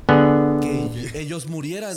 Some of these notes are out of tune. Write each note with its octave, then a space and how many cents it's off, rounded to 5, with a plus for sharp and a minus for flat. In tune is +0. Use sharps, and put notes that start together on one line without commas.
D3 +0 B3 +0 G#4 +0